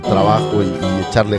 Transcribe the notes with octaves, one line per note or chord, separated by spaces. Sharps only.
C#2 A#2 F#3 G#3 A#3 B3
G2 D#3 E3
C4 F#4 G#4 A#4
C3 E3
C#4 E4 C#5 E5 F5
G#4 B4 F#5